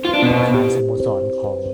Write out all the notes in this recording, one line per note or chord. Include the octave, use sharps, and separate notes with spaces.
F4
D4
B2